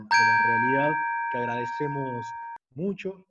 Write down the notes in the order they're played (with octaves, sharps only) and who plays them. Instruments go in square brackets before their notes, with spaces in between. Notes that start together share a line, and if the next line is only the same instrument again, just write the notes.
[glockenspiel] A#5 G6 G#6 D7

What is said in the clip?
de la realidad que agradecemos mucho.